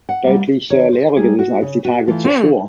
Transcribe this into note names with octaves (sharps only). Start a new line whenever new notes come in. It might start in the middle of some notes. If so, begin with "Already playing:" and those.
F#5
G3 A#3
D#3 C#5
C5
G3 A#3 G#4
F#4
C#3
F#4
E3 A3 F4
C5